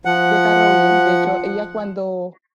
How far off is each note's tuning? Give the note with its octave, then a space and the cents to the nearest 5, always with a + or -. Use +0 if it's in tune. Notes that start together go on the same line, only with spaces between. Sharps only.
F3 +0 F#5 +0